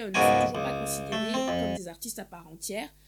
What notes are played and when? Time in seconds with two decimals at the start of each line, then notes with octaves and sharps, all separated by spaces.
0.14 C#2 G#2 B2 F#4 A#4 G#5
0.55 C#2
1.12 A3
1.34 C4
1.48 F2